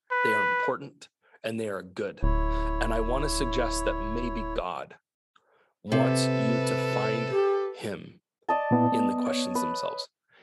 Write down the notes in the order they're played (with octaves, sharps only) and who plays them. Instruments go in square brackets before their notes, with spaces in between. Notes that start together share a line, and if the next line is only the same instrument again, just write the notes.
[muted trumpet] B4
[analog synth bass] D1 [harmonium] E4 C#5
[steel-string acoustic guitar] C3 [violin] A4 B4
[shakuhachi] G4
[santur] D5 D#5 A5
[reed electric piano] A#2 B3 E4
B3
[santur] C#5
B4